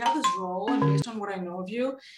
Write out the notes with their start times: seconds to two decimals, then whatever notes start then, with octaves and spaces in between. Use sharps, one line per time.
0.06 A#5
0.24 C6
0.68 C#4
0.82 D3